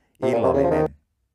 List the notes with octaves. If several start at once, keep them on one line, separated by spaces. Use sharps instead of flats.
C3
A#2
C3
C#3
F3
D#3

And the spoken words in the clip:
illallinen